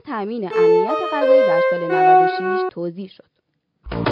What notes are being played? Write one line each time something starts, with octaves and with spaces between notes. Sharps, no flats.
A4
D#5
C5
F#4
F#4